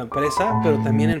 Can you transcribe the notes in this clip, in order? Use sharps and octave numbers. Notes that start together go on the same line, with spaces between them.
D6
C6
B5
A2 F#5 A5
A2